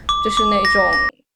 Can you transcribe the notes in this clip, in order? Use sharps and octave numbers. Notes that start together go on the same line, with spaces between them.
D6
D6
A#6
A#6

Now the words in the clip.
就是那种。